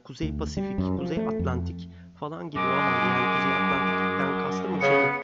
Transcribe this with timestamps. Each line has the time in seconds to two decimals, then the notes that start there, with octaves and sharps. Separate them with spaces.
0.23 D2
0.57 G3
0.78 F#2
0.98 F3
1.17 A3
1.39 F2
2.56 F#2 G#3 D6
4.81 C#3 B3 C#7